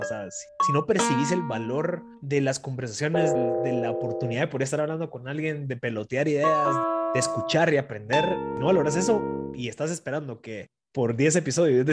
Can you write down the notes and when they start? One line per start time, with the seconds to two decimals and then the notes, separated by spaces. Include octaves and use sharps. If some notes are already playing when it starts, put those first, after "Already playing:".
0.02 D5
0.60 C#6
0.99 A#3
3.14 F4 A4 B4 C5 D#5 G5
6.44 C#5
6.65 E4
8.13 C#2 A#4 A5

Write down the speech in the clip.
O sea, si, no percibís el valor de las conversaciones, de la oportunidad de poder estar hablando con alguien, de pelotear ideas, de escuchar y aprender, no valoras eso y estás esperando que por 10 episodios te